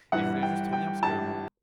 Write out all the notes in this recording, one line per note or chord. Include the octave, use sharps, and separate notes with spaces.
G1 G2 E3 G3 F#5
G5
G5
G1 G2 E3 G3 A5